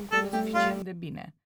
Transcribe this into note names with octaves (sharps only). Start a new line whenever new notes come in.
G3 A4
A3 G4
G3 F4